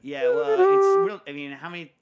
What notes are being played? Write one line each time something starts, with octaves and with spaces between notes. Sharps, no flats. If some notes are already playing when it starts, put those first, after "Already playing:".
B4
A#4
A4
F#4
G4